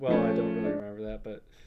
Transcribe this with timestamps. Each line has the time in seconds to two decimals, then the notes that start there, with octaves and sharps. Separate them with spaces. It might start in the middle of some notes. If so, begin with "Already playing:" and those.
0.08 F3 A3 C#4
0.65 D4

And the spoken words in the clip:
Well, I don't really remember that, but